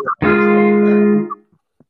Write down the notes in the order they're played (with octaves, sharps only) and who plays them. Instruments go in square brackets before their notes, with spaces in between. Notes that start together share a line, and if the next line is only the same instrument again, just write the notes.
[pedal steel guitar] D#3 G#3 F4 F5